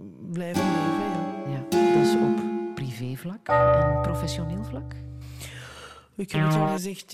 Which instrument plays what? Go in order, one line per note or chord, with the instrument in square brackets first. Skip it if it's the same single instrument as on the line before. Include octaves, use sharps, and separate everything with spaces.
[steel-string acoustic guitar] G3 D4 E4 G#4 C#5
G#3 A3 F4
[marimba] D2 B2 D5 A5 D#6 A#6
[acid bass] D#3